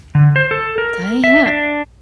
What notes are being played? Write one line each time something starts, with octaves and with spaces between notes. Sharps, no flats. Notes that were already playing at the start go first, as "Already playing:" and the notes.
D3
C5
A4
A#4
E5
D4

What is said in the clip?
大変。